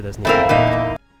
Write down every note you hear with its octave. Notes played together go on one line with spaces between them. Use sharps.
E2 A3 C4 A#4 E5 F5 B5
E2 A#2 A#3 D#4